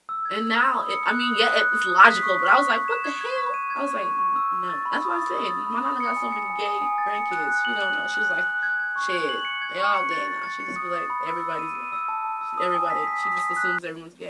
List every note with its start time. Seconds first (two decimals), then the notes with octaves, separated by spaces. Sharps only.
0.09 E6
0.25 G#6
0.42 E6
0.58 B5
0.74 D#6
0.91 C#7
1.08 F#6
1.24 D#6
1.40 F#6
1.57 F#6
1.73 D#6
1.90 D#6
2.05 B6
2.23 C#6
2.38 C#6
2.56 C#6
2.71 G#6
2.88 E7
3.04 G#6
3.21 G#6
3.37 C#6
3.54 D#7
3.70 G#6
3.86 C#6
4.04 C#6
4.19 C#6
4.36 E6
4.52 C#6
4.69 A6
4.86 B5
5.02 D#6
5.18 A6
5.34 D#6
5.50 A6
5.67 B5
5.83 D#6
6.00 C#7
6.16 G#5
6.32 C#7
6.50 G#5
6.66 D#6
6.82 G#5
6.98 A6
7.15 C#7
7.31 F#6
7.47 F#6
7.65 F#7
7.81 F#6
7.97 F#6
8.14 F#6
8.31 F#6
8.47 F#6
8.63 G#6
8.79 G#6
8.96 C#6
9.12 G#6
9.29 F#7
9.45 C#7
9.62 G#6
9.79 C#6
9.95 C#7
10.11 A6
10.28 A6
10.43 A6
10.60 C#7
10.76 D#6
10.94 A6
11.10 B5
11.27 E6
11.43 E6
11.59 D#7
11.75 D#7
11.92 E6
12.08 A5
12.25 A5
12.41 E6
12.58 D#6
12.75 G#5
12.90 B6
13.07 B6
13.23 D#6
13.39 B6
13.57 F#6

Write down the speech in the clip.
And now, it, I mean, yeah, it's logical, but I was like, what the hell? I was like, no. That's why I said, my nana got so many gay grandkids. She don't know. She was like, shit, they all gay now. She just be like, everybody's gay. She, everybody, she just assumes everyone's gay.